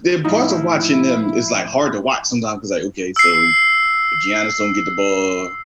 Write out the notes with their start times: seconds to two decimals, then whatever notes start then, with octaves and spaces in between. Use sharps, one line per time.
0.25 A2 F3 D#4 E4
3.16 E6 C7